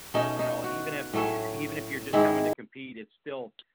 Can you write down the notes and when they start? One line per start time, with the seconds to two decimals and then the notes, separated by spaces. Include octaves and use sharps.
0.14 B2 A3 C#4 D#4
0.39 D#4
0.64 F#4
1.14 A2 F#3 A3 C#4
2.13 G#2 D#3 G#3 E4